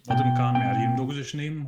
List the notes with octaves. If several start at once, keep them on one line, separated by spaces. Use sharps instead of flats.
B2 G5
C4 G5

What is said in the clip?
Adım Kaan Meyer. 29 yaşındayım.